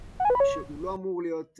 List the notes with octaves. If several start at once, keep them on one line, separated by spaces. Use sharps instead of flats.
F#5
G#5
B4
B5
C#5